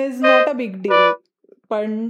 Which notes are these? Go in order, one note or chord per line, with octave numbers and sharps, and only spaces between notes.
C5 D#5
B4 D5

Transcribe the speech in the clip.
is not a big deal पण